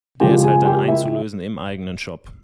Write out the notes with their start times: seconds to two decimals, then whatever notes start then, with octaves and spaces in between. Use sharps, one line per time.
0.20 C#3 F3 G#3 G4 G5
0.43 G#4 G#5
0.65 G4 G5
0.88 E4 E5